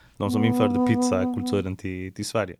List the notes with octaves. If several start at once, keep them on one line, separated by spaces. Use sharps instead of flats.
B3